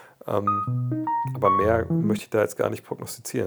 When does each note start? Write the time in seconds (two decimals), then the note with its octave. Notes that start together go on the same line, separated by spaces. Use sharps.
0.47 D#6
0.67 B2
0.92 D#4
1.07 A#5
1.25 C3
1.45 C#6
1.61 F2
1.90 E3
2.04 G#3